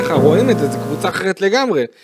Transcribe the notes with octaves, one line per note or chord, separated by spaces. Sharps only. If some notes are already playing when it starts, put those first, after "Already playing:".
Already playing: A#2 G#3 B4
A#2 F3 G#3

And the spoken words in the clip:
לך, רואים את זה, זה קבוצה אחרת לגמרי.